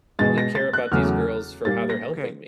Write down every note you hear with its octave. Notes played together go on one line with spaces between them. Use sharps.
B2 G#3 A6
A#6
A6
F#6
E2 C#3 F#3 A3 F6
A#2 G3 A#3 A6
A#6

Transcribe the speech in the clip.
I only care about these girls for how they're helping Okay, me.